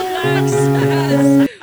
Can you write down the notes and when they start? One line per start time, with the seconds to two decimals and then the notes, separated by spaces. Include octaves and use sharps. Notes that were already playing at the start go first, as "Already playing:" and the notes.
Already playing: F#4
0.23 C#3
0.52 C#3
0.82 C#3
1.11 C#4